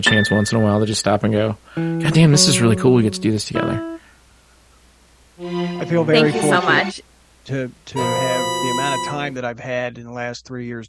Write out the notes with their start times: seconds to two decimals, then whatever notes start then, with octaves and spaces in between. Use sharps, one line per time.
0.06 A6
1.77 E3
2.33 F#3
3.55 E4
5.36 F3 F4 B5
5.81 A#2
6.14 G3 F4 F#4 F#5 A5 C#7
7.96 B2 F3 A#4 B5